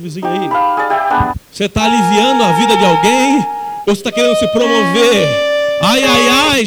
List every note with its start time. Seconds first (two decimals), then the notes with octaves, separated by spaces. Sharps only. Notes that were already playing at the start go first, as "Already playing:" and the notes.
0.22 D#4 G4
0.51 F5 A5 B5
0.77 G#4 D5
0.90 G4 E5 G5
1.10 B3 D4 G#4
1.80 A#4 G#5
4.13 D#5
4.62 C#4
5.15 D5
6.02 G#4 C#5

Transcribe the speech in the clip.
vizinho aí. Você está aliviando a vida de alguém ou você está querendo se promover? Ai, ai, ai,